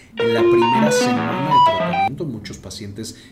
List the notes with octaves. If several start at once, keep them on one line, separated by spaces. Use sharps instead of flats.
A#4
F4
A#5
A3
B4
B3
E2
F#3
B5
E5
F3
G5